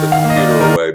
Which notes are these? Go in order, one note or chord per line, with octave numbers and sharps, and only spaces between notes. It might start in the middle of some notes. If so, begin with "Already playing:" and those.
Already playing: D#3
F5
A#3
D#5
D5
D#3 A#4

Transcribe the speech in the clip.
the computer away